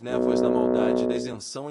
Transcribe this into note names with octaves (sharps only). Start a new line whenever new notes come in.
B1